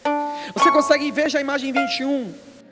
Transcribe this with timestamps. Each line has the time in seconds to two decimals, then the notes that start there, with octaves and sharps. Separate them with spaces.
0.05 D4
0.58 A3 C#4 C#6
1.76 F5